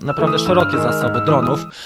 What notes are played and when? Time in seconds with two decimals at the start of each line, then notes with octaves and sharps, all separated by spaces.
0.10 E6
0.19 E3 A3
0.27 D#6
0.46 G2 E6
0.60 F6
0.73 D#3 G#3 E6
0.87 F6
1.01 G#2 F6
1.14 E6
1.28 E3 D#6
1.33 G#3
1.43 D#6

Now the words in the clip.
naprawdę szerokie zasoby dronów.